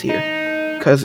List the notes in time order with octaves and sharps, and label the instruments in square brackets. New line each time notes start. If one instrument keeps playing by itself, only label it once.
[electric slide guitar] D#4